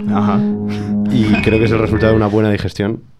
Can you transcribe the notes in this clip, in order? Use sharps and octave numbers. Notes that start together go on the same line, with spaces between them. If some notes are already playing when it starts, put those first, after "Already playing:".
Already playing: G#3
G#3
G#2
G#2
E1 C#7
D#7
C#7
E1
A6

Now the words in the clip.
Ajá. Y creo que es el resultado de una buena digestión.